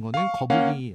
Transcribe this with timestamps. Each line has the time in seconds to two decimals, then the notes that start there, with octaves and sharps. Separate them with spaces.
0.14 F5 C#6
0.50 A#3 C#4 F5 F#5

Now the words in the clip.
거는 거북이